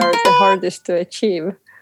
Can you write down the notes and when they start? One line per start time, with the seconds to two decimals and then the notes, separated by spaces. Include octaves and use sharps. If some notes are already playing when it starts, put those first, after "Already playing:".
0.01 C6
0.13 A#4
0.25 B4